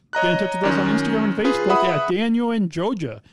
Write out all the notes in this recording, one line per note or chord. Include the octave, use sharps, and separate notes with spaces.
C#5 D#5 A#5 F#6
F#2 D#3 C#4
F4 G#4 B4
E5 F#5 B5 D#6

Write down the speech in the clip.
get in touch with us on Instagram and Facebook at Daniel and Georgia.